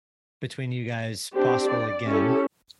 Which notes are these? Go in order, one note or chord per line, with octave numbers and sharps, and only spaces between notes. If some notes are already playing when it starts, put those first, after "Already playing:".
C4 D4 G4
D5
C#4 E4 G4 A4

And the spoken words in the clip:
between you guys possible again?